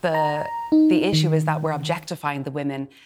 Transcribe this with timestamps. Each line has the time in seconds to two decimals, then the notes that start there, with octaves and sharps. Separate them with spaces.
0.14 A#5
0.72 D#4
1.13 D#3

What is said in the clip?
the the issue is that we're objectifying the women.